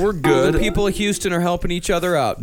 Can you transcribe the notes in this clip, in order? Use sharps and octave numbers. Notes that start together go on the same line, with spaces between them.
D4 E4 F4 G5 D#6